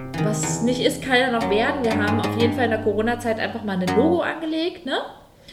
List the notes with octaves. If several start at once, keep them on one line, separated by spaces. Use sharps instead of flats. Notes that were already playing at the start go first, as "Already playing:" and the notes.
Already playing: C3
D#3 E3
E2 E3
F#2 F#3
F#3
G2 G3
G#2 G#3
G#2 G#3
G2 G3
F#2 F#3